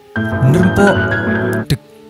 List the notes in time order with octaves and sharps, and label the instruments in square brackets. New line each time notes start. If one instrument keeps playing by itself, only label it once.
[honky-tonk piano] A2 G6
A1
F#3
A1 G6
F#3 F6
F#6
A1
A1 G#6
A2
G6
F#3